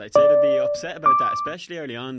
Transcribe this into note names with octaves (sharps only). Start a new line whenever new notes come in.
D5
D6